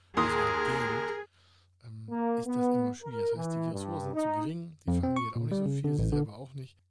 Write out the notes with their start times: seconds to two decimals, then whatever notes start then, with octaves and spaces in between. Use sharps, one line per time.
0.17 D#2 G#4 A#4 C6 D#6
2.09 A#3
2.46 B3
3.02 A#4
3.34 E3
3.72 G2
4.13 D#4
4.88 F2
5.03 C4
5.16 C#6
5.36 A#2
5.52 G3
5.66 C#3
5.84 D3
5.99 A1
6.12 D3